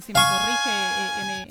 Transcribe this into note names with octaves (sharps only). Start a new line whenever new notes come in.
F5 G#5 C#6